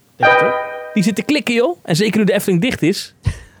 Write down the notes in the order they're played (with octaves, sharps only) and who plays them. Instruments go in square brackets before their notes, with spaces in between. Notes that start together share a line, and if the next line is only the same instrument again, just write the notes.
[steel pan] B4 D#5 G5